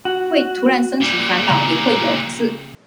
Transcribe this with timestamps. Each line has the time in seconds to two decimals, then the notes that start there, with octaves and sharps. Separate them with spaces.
0.05 F#4
1.00 A#2 G3
1.48 C#3 A#5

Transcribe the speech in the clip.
会突然升起烦恼，也会有，可是